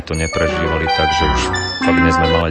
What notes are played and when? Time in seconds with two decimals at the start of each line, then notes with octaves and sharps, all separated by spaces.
0.13 C#7
0.33 D5
0.48 F#3
0.64 B4
0.87 G5
1.09 B5
1.21 B1
1.39 F#2
1.53 A6
1.81 C4
2.22 B4